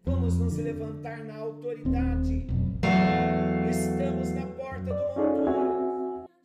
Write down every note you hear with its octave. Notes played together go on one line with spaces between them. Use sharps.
F2
D3
D#1 C4
F1 B1
E2 F#3 A3 F5
F#2
D5
C#4 D#4 F4 G#4 A4 D5
C4 F#4 E5 G#5